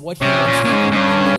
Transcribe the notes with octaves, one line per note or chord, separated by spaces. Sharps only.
C3 C#4
A#2
A#2
G#2
G#2
G2 C#4